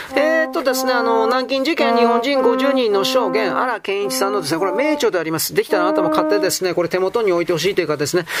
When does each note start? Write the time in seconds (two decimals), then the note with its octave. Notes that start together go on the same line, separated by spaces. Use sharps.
0.11 C4
0.67 C4
1.79 A#3
2.34 C4
2.91 C4
4.03 C4
4.58 D4
5.70 D#4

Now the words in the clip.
えー、っとですね、あの、南京事件日本人50人の証言、荒健一さんのですね、これ名著であります。できたらあなたも買ってですね、これ手元に置いてほしいというかですね、